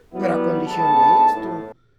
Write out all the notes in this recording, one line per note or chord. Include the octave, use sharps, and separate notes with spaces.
F#3 G3 B3 E4
G1 G#2 B3 A4 A5
A2